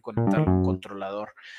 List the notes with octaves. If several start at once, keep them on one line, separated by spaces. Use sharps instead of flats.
A#2
G2
D#3
F#2